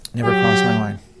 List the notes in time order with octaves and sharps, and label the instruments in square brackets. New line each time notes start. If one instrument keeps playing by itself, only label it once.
[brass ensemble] F#3 G4